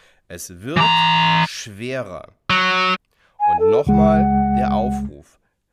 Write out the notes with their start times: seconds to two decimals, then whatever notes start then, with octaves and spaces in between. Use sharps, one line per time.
0.77 E3 A#5
2.50 F#3
3.40 G#5
3.59 A4
3.87 C#2 G#3 F#5